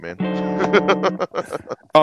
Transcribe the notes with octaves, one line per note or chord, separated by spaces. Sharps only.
D3 F#3 D#4 C5